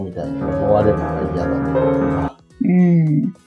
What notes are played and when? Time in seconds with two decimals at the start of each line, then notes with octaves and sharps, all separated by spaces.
0.22 C#3
0.41 D#2
0.48 C#5
0.62 E3
0.75 C5
0.81 D#2
1.01 E3
1.21 D#2
1.41 C#3
1.61 D#2
1.75 C5
1.81 C#3 A4
2.01 D#2